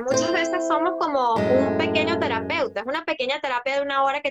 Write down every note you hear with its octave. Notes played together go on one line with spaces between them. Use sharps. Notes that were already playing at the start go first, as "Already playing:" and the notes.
C4 E4 C5
F#2 A2 G#3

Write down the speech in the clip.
Muchas veces somos como un pequeño terapeuta, es una pequeña terapia de una hora que